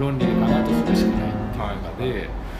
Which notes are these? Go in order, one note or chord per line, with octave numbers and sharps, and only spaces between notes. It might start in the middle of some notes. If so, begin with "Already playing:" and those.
F3 G3 A3 C4 F#4 C#5
A3 E4 F#4 D5 F5
E3 A#3 D#4
F#3 G#3 A3 C4 E4 F#4
G#2 B2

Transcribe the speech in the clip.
論理で考えるとそれしかないっていう中で、はい。